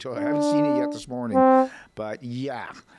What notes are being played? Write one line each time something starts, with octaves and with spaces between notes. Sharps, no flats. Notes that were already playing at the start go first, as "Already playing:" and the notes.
D4
C4